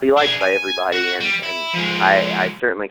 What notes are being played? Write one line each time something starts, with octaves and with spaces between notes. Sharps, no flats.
D4 G#4
G#5
F#4
G3
E4
F3 G#3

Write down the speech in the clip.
be liked by everybody, and and I, I certainly